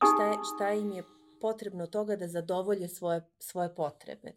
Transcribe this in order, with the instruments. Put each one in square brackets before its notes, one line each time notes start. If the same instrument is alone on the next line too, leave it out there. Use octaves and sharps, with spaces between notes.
[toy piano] D#4 G4 G#4 G#5 C#6 D#6